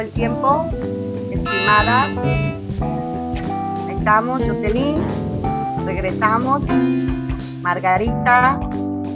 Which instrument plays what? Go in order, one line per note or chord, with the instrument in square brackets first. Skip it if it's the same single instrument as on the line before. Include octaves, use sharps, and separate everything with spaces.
[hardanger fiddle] F4 A4 [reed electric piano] E6 F6
[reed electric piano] C#3 [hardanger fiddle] E4
[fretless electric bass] A#3
E2 G#2 B2 D3
[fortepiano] B3 C4 F4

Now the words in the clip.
el tiempo. Estimadas, ahí estamos, Jocelyn. Regresamos. Margarita,